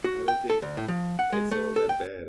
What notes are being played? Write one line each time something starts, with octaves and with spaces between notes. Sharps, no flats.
F#4
G5
A4
D2
A2
F3
F#5
G#3
A3
A4
G5